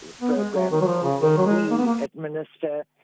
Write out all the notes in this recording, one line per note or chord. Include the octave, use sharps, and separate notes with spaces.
B3
G#3
F#3
D#3
F#3
F3
C#3
D#3
F#3
G#3
A#3
B3
A#3